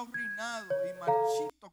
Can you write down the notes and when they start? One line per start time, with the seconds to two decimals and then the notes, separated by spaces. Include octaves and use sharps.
0.14 G#6
0.70 C#5
1.07 A4 F5 A#5